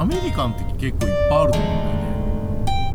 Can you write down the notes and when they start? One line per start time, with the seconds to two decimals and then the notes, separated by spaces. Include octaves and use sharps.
0.11 D#4 F5
1.01 D5
1.53 D3 D#3 G#3 A3 D4 D#4
2.67 G5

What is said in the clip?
アメリカンって結構いっぱいあると思うんだよね。